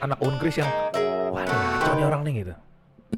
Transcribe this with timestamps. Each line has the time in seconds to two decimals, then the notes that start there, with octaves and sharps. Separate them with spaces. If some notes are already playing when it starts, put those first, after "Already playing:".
0.24 D4
0.61 G#3 A#3 D#4
0.94 F#2 G#4 A#4 E5
1.47 B2 A3 B3 F#4 F#5
1.81 C3 D#3 B4 G5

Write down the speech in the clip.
anak unkris yang wah nih ngaco nih orang nih gitu.